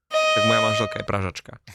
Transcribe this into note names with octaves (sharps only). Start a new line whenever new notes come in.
D#5